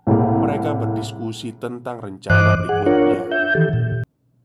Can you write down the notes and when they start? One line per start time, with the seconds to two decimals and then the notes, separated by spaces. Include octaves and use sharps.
0.07 C2 A2 G#3 A#3
2.30 G2 E3 C5 D#5 D6 F#6
2.69 G#4 F#5
2.86 D4 F4 A#4 C#5 F#5
3.31 E5 G6
3.55 D#3 E3 G4 A4
3.73 A#2